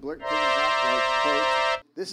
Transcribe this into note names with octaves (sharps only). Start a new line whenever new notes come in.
C5 D5 E5 A#5 C6